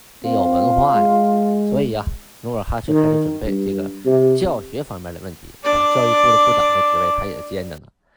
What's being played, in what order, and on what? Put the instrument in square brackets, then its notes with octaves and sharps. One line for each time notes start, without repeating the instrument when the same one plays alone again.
[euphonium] C4 [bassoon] F4
[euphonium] G#3
[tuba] D#3
G2
C3
[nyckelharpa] D4 D5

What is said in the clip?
得有文化呀。所以呀，努尔哈赤开始准备这个教学方面的问题啊。教育部的部长的职位他也兼着呢。